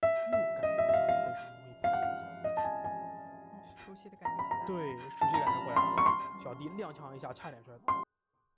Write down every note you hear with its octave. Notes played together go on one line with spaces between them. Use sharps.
E5
E5
D#5
E5
E5
F5
F5
F5
F#5
F5
D#5
A5
G#5
G#5
A#5
B5
A#5
A5
A#5
B5
C6
C#6
C6
C6